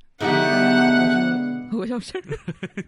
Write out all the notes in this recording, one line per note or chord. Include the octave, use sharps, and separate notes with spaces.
B2 D3 G#3 A3 D#4 G4 F#5